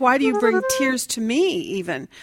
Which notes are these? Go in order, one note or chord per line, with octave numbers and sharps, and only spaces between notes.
A4
G#4
A4
F#4
C5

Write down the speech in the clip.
Why do you bring tears to me, even?